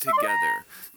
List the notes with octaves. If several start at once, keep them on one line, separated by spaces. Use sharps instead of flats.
E5
C6
D5
D#5
A#5